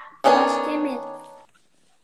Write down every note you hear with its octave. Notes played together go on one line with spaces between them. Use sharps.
D#3 B3 C#4 D4 G#4